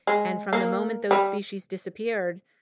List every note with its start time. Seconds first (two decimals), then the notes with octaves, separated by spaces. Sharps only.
0.07 G#3
0.53 A#3
1.11 G3